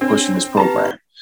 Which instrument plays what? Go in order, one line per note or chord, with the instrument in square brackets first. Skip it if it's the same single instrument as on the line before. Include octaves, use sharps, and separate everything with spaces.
[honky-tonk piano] C4 [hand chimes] D4 C#5
[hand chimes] C4 G4 B4 [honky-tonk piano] A5 A#5